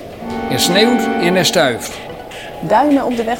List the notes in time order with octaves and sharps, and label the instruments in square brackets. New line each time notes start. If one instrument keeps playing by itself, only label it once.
[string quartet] A3 A#3 C#4 F#4 G4 A4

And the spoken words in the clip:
Er sneeuwt en er stuift. Duinen op de weg?